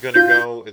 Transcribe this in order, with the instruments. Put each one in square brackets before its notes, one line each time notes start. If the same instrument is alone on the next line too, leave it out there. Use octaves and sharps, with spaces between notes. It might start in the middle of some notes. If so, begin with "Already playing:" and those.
[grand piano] F4 [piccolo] G6
[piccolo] G6